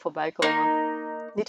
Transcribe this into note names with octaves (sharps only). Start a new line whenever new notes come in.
A#3 D#4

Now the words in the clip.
voorbij komen, niet